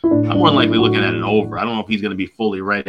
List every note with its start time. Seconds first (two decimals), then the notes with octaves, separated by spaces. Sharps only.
0.04 E4
0.11 A2 D4
0.35 D4
0.45 F#3 A3
0.57 E4
0.79 A2 F#4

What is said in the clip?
I'm more than likely looking at an over. I don't know if he's going to be fully ready.